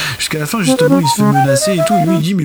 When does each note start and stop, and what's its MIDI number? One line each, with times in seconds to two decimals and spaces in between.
0.66 0.77 60
0.77 0.87 71
0.89 0.99 61
1.03 1.13 82
1.17 1.31 56
1.34 1.43 79
1.47 1.57 73
1.61 1.72 75
1.77 1.88 76
1.90 2.03 77
2.06 2.17 64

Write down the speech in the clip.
Jusqu'à la fin, justement, il se fait menacer et tout, et lui, il dit, mais